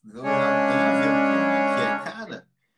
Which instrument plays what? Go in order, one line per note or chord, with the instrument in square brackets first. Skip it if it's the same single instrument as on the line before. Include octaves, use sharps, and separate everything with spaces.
[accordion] C#3 G#3 C#4 D4 C#5